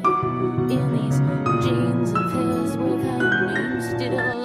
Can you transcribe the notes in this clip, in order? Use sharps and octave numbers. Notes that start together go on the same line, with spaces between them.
F#3 D6
B2
F#3
B2
C#3
C#3
C#3
C#3
A#2 D#6
A#2
F3
F3
F3 E6
A2
A2
A2
F#3
B2
F#3 F#6
G6
F#3
F#3 A#6
A#2
A#2
F#3
A6